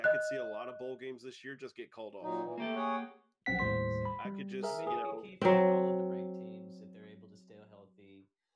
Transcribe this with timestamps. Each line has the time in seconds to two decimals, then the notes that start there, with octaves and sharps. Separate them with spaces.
0.04 D#5 F#6
2.22 A#2 F#3 D#4
2.43 A#2 E3
2.58 A3 A#3 G4 A4
2.76 G#4 C#5 F#5
3.46 A#1 F#3 C4 F#5 B6
3.59 D#2 A2 G3 C5 C6 B6
4.05 B5
4.25 G3
4.63 G#4 A#4 E5
4.87 G#4 B4
5.41 F#3 C4